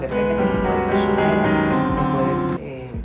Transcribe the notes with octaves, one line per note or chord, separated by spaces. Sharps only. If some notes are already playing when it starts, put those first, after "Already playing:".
G#3 B3 B4
F#2 G3 G4
F#2 F#3 F#4
G3 G#3 G4
G4
D#3 G#3 G#4
F#2 D#3 D#4
D3 C4
D3 C4
F3